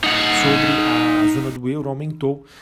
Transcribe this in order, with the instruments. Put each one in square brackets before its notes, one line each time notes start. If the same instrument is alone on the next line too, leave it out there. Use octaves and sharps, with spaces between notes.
[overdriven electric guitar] D#4 F#5